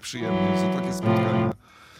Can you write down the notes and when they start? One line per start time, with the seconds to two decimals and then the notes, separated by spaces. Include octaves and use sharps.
0.19 E3 F#3
1.03 A2 C3 F3